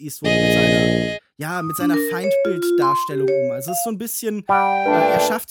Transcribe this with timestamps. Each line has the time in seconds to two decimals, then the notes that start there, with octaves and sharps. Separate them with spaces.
0.25 A#1 G#4 D#5
1.55 D#6
1.80 D4
1.94 A#4
2.24 C#5
2.45 F4
2.63 F4
2.82 C6
3.11 G4
3.28 C#5
3.68 F5
4.49 G3 F#5 G5
4.86 A#2 A3 D4 B4 A5